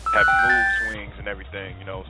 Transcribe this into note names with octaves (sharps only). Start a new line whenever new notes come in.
E6
F#6
G5
G6
A6